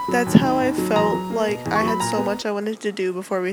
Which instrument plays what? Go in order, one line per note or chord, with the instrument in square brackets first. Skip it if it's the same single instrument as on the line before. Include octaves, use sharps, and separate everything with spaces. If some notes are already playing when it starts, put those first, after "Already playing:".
Already playing: [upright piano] B5
F#3
D#2
D#3
D#2
F#3
E2 A#5
F#3
A#3
B2
E2
C#6
F#3 B5
A#2 A#5
B3